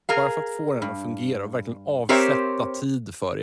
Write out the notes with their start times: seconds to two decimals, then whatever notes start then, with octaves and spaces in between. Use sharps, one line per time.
0.09 G#4 A#4 F5
0.82 G2
2.09 C4 G4 A#4 C5 C#5 E5